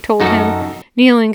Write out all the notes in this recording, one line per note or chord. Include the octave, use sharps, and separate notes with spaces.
F#2 D#4 F#4 A4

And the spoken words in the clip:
told him, kneeling